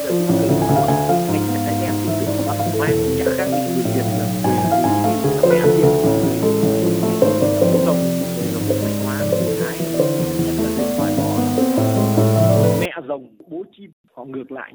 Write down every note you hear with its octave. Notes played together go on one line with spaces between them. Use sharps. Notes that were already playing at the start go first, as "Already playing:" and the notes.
Already playing: D5
F3
A1
D2
G#5
D2
F5
D2 G#5
F3 F5
G#2
B3
G#2
G#2
E3 E5
G#2 D5
G#2 F5
F5
E3
A4
E1 A4
C3
C3 C5
D5
C3
F5
F3
A2
B1
B1
G#2 G#5
G#5
E3
F5
G#2 G#5
A3 F5
D2 G#4
F3 C5
B4
D2 A4
D2
A1
A1
G#3 A4
A1
F3
A3
G#1 C5
G#1 D5
F2 C5
C5
F2
D5
C3
F2
G#1
G#2
C5
G#3 D5
G#2
F1 D5
C5
E3
A4
E3 B4
E3
D5
D3 C5
E2
E2
A3
B3 D5
G#1
G#1
B3
C4
A2
G#3
A2
F1 E5
D5
F1
B4